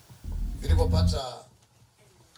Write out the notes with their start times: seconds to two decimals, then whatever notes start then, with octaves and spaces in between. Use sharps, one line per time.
0.24 D#1
0.41 A#3
0.55 F#1
0.69 F2
0.83 A2
1.03 A#1